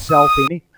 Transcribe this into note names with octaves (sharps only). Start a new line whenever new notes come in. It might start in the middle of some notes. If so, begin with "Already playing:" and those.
D#6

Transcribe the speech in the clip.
self hê nie.